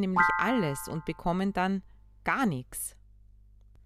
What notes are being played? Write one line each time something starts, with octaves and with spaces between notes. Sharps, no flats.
A5 C6 D#6 F6 G6 B6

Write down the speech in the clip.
nämlich alles und bekommen dann gar nichts.